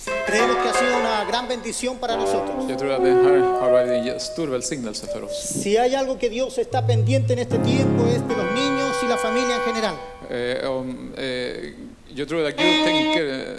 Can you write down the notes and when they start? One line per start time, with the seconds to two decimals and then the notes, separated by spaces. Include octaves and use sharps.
0.07 C5 E5
0.27 G#5
0.38 F#4 B4 D5 F5
0.60 D#6
0.74 C5 C#5 F#5 G#5
0.93 A4 B4 B5
2.10 G2
2.52 C4
2.96 F#4
3.54 D#5
5.07 D5
6.71 A2
7.51 G#2 C#3 F3 C4
8.30 B4 G5 C#6
12.58 D#4